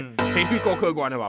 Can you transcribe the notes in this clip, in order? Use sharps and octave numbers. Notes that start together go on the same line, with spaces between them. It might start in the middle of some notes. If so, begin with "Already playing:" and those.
G1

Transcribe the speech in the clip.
嗯、赔率够客观了吧？